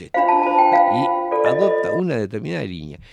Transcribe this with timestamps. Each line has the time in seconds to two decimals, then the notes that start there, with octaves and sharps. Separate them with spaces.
0.14 D4 F4 C5 F5
0.28 A5
0.43 D4 F4 C5 A5
0.58 G5
0.73 F4 C5 F5
1.03 F4 C5
1.31 F4 A4 C5 D5
1.46 D#5
1.61 F4 A4 C5 D#5